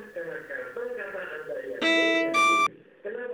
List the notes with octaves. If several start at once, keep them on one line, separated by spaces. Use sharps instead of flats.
E4
D6